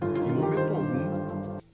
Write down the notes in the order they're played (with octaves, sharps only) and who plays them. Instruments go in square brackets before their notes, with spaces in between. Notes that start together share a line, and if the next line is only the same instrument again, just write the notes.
[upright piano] G1 F4
F4
D#3
F4
D#3 G4
D#3 C5
G2
G1
G2
G2